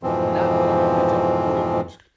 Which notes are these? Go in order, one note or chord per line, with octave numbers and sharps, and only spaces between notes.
F2 G#2 B2 E3 F3 C4